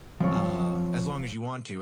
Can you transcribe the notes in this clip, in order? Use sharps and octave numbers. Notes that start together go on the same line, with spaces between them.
F3 C4 C#5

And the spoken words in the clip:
uh, as long as you want to.